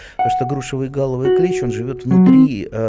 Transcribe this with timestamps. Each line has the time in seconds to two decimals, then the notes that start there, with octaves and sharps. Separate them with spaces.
0.19 F#5
1.25 F#4
2.11 F#3
2.27 C4